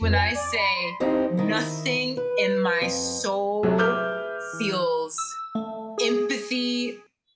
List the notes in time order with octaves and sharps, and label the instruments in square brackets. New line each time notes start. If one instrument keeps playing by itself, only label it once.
[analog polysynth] F2
G#5
D5
B5
C6
[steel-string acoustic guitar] F2 C4 D#4 E4 G4
D#3 E4
B4
F2
[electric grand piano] C3 [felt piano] F#3 A3
[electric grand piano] G#4 B4 E5 [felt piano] D6 F6 G6
[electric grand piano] E3
[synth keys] E6
A3
G#4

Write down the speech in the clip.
when I say nothing in my soul feels empathy